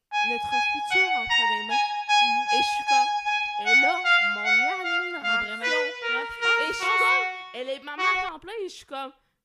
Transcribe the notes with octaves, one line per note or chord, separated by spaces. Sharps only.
G#5
G#5
F#5
A#5
G#5
G#5
G#5
G#5
G#5
F#5
F5
F#5
F5
F5
B4
A#4
A#4
F#4
F#4